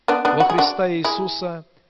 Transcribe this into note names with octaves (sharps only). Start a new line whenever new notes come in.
B3 D4
B3 D4
F#4
G#4
D4 F#4
E4 G#4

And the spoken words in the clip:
во Христа Иисуса,